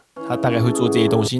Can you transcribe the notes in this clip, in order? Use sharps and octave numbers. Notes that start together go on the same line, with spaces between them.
E3 C#4
C#3
C#3 C#4
C#3 A4
A2 G#4
F#4
A2 E4
F#3 D4